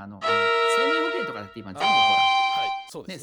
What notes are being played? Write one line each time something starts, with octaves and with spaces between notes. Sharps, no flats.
A#4 E5
G5 C6